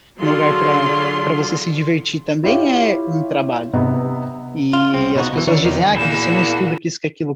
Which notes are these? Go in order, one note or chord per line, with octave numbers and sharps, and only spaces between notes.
D3 F#3 F4 G#4 C6
E4 F4 G4 C#5 F5
C3 B3 D#5 A#5
F4
C2 C#3 C4
B2 D#4 F#4
B2 E3
D#3 D4 A#4 C#5
E2 C3 D#3 F#3 D#4
A#2 E3 A#3 F#4 G#4 E7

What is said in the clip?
um lugar para você se divertir, também é um trabalho. E as pessoas dizem, ah, que você não estuda que isso, que aquilo.